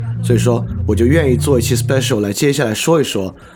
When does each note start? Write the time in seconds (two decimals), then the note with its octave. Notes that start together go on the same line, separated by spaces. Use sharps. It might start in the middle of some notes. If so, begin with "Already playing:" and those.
Already playing: A#2
0.16 F3
0.29 A#1
0.42 G3
0.70 F2 A#3
1.10 D3
1.50 A#2